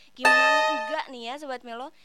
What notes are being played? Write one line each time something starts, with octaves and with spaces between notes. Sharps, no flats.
D#5 A5